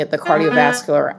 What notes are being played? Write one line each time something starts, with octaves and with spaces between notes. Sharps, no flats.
F4
G#3
G#4
B3